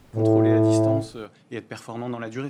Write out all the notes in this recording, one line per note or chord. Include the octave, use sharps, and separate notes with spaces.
A2